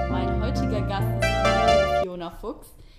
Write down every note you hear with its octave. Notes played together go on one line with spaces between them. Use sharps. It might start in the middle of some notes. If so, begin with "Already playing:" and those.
Already playing: C2 D5 F5
A#2 G3 C4 F4
C2
A#2 G3 C4 F4
A#1
A#2 A3
A#1 E5 G5
A#2 A3 D5 F5
D2 D5 F5